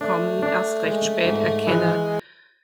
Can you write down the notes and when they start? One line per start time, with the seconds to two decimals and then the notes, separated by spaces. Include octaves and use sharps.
0.01 A3 D4
0.42 D4
0.85 G#3
1.25 G#2
1.67 E3 G#3